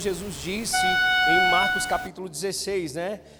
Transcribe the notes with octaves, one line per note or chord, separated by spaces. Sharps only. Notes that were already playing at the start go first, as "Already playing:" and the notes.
F#5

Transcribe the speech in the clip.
Jesus disse em Marcos capítulo 16, né?